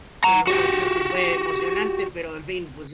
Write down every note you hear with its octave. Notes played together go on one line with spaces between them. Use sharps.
F#5 A#5
F#4 G4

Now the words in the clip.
no, no sé si fue emocionante, pero en fin, pues